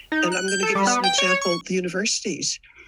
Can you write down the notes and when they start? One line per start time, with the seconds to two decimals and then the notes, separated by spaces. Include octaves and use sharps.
0.12 D#4
0.32 F#6
0.48 G6
0.63 A4
0.75 G3
0.87 B3
1.04 G5
1.18 C#5
1.42 C#6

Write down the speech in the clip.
And I'm going to give us an example the universities.